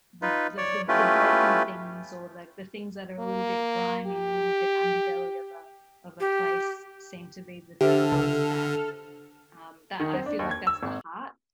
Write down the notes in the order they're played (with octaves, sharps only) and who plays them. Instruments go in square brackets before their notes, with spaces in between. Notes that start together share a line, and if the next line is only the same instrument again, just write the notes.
[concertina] D#4 F4 B4
C#5 D5
A3 C#4 E4 F4 G4 B4
[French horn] A#3
G4
[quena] G4
[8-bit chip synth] D3 [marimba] D4 C5 E5 [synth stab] G4 [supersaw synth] A4 F6
[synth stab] C#2
[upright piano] D#3
C4
D4
D#2
G#6
E6
G#1